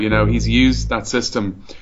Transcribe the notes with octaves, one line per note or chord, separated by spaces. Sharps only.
A1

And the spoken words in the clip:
You know, he's used that system